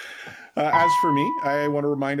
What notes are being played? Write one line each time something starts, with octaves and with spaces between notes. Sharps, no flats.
B5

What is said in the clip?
Uh, as for me, I want to remind